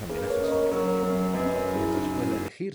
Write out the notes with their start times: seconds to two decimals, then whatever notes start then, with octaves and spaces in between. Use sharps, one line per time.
0.09 A#3 G#4 B4
0.30 A#4 C#5
0.40 C#3 D#5
0.51 A#4 C#5
0.72 F#3 A#4 C#5
0.87 A#4 C#5
1.03 F#2 A#4 C#5
1.34 F#2 B4 D#5
1.54 A#4 C#5
1.65 C#3
1.75 E4 G#4
1.95 C#3 D#4 F#4
2.16 C#4 E4
2.27 A#3